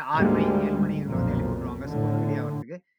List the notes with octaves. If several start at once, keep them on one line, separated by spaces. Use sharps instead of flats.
D2 G#2 D3 G3 G#3 A#3
B1 F2 A#2
A2 D3